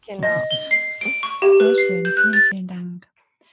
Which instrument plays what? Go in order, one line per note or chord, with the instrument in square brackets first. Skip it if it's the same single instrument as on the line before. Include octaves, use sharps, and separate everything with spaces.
[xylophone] D#5
G7
C7
D7
C#6
G4
B4
C7
G6
F#6
A6